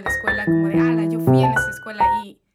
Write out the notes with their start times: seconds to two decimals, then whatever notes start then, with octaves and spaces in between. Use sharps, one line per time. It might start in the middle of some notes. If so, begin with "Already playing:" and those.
0.06 A#6
0.28 A6
0.47 E3
0.74 E3
1.27 C3
1.43 A5
1.56 F#6
2.00 A#5